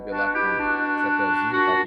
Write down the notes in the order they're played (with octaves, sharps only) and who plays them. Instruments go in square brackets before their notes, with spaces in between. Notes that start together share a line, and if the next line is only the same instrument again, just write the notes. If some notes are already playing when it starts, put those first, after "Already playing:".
Already playing: [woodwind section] B2
D4 F#4
E4 G4
D4 F#4
A#2 D4 F#4